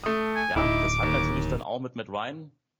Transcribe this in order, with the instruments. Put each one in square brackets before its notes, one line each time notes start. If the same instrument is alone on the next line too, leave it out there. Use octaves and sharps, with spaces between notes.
[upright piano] A3 D#6
[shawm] G#5
[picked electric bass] D1 [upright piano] D#4 E4 [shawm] D6
[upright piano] D#2